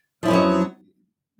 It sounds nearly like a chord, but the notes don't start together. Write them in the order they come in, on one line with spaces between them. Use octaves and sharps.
F3 E4 C#4 B3 F#3